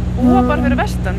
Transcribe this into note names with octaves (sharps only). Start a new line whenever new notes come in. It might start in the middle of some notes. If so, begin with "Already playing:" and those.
B3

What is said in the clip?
búa bara fyrir vestan.